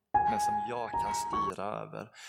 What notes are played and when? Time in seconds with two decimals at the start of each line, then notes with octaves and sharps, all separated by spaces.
0.14 G#5
0.94 A#5
1.33 C#6